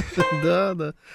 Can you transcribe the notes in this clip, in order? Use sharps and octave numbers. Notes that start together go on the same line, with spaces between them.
C5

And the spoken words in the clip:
Да, да.